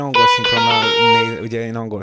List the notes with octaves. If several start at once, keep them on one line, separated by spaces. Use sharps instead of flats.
B4
B4
A#4
A4
A#4